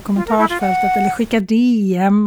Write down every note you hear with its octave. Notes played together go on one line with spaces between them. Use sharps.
F4
A#4
E4
F4
F#5